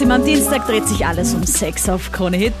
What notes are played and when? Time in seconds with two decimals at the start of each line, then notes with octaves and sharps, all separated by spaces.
0.01 G#3 A3 C#4 G#4 C#5
0.45 D#5 G#5 D#6 E6
0.71 C#4 E4 F#5 C#6 F6
0.86 F#2
1.18 C3 G3 A#3 B3